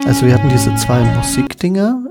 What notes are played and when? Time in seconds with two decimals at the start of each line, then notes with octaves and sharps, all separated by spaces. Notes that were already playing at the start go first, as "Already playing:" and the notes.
Already playing: C#4
0.10 E3
0.28 G#2
0.47 A2
0.65 G#3
0.84 E3
0.93 D#4
1.02 E3 C#4
1.21 B3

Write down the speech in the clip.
Also wir hatten diese zwei Musikdinger.